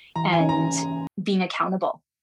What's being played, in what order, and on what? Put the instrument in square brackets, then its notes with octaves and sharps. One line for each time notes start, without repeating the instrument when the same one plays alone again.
[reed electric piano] E3 [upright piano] A#5
[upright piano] G#5
[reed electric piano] C#4
[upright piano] A#5